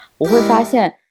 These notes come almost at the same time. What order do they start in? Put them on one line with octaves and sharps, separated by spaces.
G4 A#4 E4 D4 G#3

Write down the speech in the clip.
我会发现，